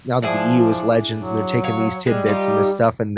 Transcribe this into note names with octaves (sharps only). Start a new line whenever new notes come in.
F3 D4 E4 G#4
F#3
C#5 F5
G3 G#3
D#4 F4 G4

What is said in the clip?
now that the EU is legends and they're taking these tidbits and this stuff and